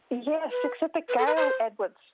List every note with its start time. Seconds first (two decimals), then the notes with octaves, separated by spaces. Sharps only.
0.51 B4
1.09 B4
1.18 A4
1.27 B4
1.37 C5